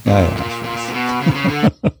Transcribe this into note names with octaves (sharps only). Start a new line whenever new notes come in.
A#2
A#2
A#2
C3
B2
C#3
C3
C#3
D3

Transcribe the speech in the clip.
Ja, ja, ich weiß.